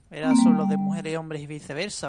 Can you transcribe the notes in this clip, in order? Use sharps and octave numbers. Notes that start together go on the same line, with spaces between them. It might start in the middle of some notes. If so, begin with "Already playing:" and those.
C4
A#3
G3